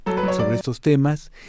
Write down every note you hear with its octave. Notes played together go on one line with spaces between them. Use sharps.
F#3 A4
B4
F#3
C#5
D5